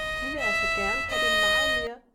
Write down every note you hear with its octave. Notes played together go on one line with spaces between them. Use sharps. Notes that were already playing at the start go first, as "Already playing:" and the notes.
Already playing: D#5
E5
D#5